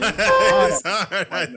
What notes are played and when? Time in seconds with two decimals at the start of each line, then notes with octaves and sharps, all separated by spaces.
0.28 C5